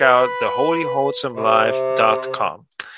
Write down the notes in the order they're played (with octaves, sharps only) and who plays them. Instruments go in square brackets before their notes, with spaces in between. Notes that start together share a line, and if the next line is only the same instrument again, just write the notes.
[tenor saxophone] B4
C3